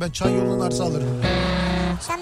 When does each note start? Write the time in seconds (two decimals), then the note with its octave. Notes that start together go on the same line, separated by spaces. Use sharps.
0.25 B2 G#4
1.24 C2 F3 F4 C#5